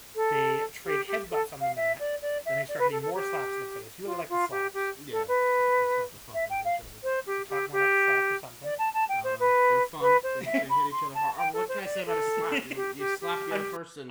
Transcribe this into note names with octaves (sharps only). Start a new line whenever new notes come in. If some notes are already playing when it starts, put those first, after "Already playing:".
A4
G4
G4
A4
F5
E5
D5
D5
E5
D5
B4
A4
A4
G4
F4
F4
G4
G4
A4
B4
E5
G5
F5
C5
G4
G4
G4
D5
A5
A5
G5
C5
B4
B4
C5
E5
B5
C6
A5
G5
A4
C5
D5
A4
G4
G4
G4